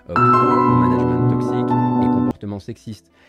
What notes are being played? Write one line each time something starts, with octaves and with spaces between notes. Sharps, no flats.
B2 E6
C6
B3 D4
B5
B2
B3 D4
B2
B3 D4
B2 A5
B3 D4